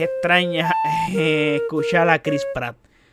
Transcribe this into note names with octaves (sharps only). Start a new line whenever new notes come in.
C5
A5
A#4
A#4
C#5